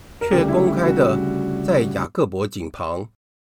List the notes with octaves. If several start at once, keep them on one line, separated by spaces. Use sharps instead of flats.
A#4
D2 C#3 G3 G4
E4
E4
C#3 G3 F#4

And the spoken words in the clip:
却公开的。在雅各伯井旁，